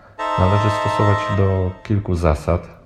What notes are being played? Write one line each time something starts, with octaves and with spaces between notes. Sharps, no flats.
D#4 A4 C5 E5 A5 A#5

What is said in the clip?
należy stosować się do kilku zasad.